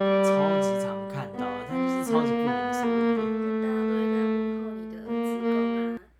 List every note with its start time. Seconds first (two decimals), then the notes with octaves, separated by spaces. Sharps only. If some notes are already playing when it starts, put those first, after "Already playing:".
Already playing: G3
1.36 B3
1.72 C4
2.10 A#3
2.47 B3
2.83 A#3
3.21 A3
5.07 A#3
5.43 A#3